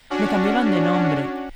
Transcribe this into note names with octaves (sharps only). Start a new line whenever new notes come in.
C#4 D4 F#4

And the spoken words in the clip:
me cambiaban de nombre.